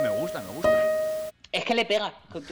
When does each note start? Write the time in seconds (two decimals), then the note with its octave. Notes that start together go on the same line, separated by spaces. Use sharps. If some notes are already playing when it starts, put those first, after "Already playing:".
Already playing: D#5
0.64 D#5